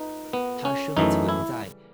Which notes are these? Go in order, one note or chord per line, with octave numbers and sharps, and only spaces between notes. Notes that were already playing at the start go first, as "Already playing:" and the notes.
Already playing: D#4
B3
C#4
F#2 E3 A3 D#4
E4